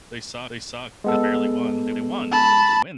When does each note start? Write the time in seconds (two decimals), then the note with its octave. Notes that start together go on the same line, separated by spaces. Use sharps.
1.04 G#3 B3 A4
2.31 A5 B5